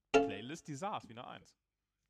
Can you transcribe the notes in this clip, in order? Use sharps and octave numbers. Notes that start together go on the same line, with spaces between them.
C#4 A4 F5 A5